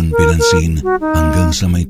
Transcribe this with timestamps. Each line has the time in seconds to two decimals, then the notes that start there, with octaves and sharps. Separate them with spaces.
0.12 A#4
0.39 A#4
0.83 F#4
1.01 D#4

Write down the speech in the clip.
yon pinansin hanggang sa may